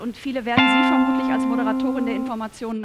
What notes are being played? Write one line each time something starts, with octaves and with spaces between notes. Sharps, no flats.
C4 F5 A5